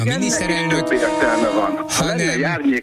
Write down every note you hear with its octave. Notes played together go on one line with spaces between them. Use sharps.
E3 D#4 E4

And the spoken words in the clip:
a miniszterelnök, több értelme van. Ha hanem